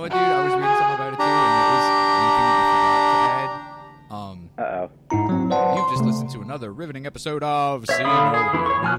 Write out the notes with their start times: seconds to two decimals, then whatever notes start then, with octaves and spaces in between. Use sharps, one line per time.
0.10 F#4
0.64 G#4
1.19 D4 G4 A#5
5.10 G#2 D#4 E4 A#5
5.29 F#3 C4
5.50 B4 C5 D5 F#5 A5 C6
5.77 C6
5.96 C3 A3
7.89 C#5 E5
8.05 D3 D4 F5 B5 D#6
8.34 G#4
8.53 E3 E4
8.66 C#5 C#6
8.83 F3 G#5 F6 F#6